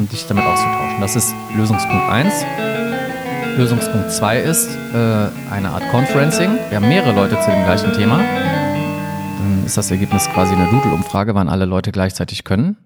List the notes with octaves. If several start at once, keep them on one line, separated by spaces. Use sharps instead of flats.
E3
A2 F#4
A2
A2
A2
A2
A2
F2 G4
F#4
C#3
E3
D4
C#3 C#4
C#3 A3
A#3
F2
C4
E3 C4
B3
C#3
A#3
F2
A#3
E3 A3
F2
F2
E3 A#3
C#3
C#3
F2
C#3
E3
F2 C#4
C4
E3
A3
A#3
F2
A3
E3
E3
B3
E3
G2 A#3
E4
G2
D#4
G2
A3
G2 A#3
A#3
D#3
B3
G2
C4
C#4
G2 D4
D#3
G2
D#3
G2
G2
C#3
E3 G4
C#3 G#4
E3 G#4
G#4
E2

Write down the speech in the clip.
dich damit auszutauschen. Das ist Lösungspunkt eins. Lösungspunkt zwei ist äh, eine Art Conferencing. Wir haben mehrere Leute zu dem gleichen Thema. Mhm. Dann ist das Ergebnis quasi eine Doodle-Umfrage, wann alle Leute gleichzeitig können.